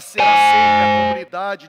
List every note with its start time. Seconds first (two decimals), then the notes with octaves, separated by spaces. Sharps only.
0.19 C5 G#5